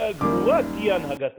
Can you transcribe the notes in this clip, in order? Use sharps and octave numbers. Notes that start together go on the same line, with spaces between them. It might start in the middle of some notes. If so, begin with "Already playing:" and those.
F#2 D#3 G3 A#3 D6